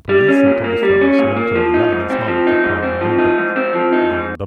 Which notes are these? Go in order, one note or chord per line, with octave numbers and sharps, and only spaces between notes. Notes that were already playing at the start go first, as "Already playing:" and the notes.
G3
C#4
A#2
A#3
G3
C#4
A#2
A#3
F3
D#4
G#2
C4
F3
D#4
G#2
C4
F3
D#4
G#2
C4
F3
D#4
G#2